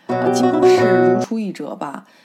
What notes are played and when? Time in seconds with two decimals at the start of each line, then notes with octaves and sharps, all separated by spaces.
0.09 B2 F#3 F#4
0.26 G4
0.43 F#4
0.53 E4
0.62 F#4
0.77 B2 F#3 F#4